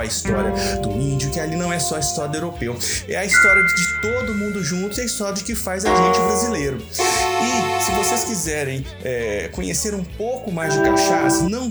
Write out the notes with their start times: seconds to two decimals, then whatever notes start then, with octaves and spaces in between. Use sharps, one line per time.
0.25 A#1 G#2 G3 G#3 F4
3.31 F6 F#6 B6 C7
5.85 F#3 G#3 A#3 F4 F#4
6.99 F4 F#4 A4
10.62 G3 E4 G5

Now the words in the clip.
a história do índio, que ali não é só a história do europeu. É a história de todo mundo junto e a história de que faz a gente brasileiro. E se vocês quiserem é, conhecer um pouco mais de cachaça, não